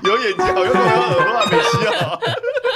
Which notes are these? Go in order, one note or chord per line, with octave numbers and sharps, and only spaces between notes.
D6
F#4
F#4
A5
C5
D#6
A#4
D6